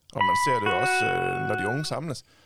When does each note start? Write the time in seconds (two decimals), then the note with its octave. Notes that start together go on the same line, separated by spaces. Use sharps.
0.21 B5
0.66 F#4